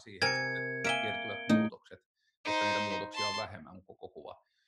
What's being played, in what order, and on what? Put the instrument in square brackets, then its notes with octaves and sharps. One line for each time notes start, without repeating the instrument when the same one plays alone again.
[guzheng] C3 A#4 G#5 [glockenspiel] G#6 C#7
[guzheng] A#3 E5 G#5 [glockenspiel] D7 G7
[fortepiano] A2 [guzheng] D#4
[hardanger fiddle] D#4 C5
A5 C6